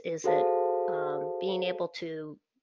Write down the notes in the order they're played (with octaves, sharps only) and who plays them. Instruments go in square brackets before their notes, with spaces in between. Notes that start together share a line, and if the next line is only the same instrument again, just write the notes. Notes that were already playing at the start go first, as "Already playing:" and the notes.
[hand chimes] F#4 G#4 A4 C5 F5 A5